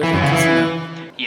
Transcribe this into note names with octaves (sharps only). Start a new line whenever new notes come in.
E3
F#2
C#3
E3